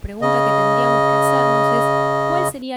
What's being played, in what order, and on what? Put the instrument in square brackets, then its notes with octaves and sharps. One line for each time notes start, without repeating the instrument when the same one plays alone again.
[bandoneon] C#3 D#5